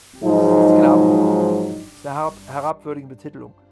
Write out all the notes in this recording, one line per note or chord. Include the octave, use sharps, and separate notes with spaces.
G#2 F3 F#3 G#3 D#4